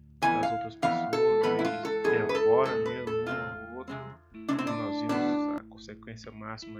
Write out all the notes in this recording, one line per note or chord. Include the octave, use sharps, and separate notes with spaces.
F2 E3 B3 G#5
F5
F2 E3 B3 F5
A4
F2 E3 B3 B4
E4
F4
A4
F2 E3 B3 G#4
B4
A4
C3 G#3 C4 A4
B4
A4
C3 G#3 C4 F4
C3 G#3 C4
C3 G#3 C4 D4
C4
D4
E2 B2 B3 D4